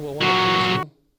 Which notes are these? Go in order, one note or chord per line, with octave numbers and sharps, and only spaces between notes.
A#2 F#3 F#4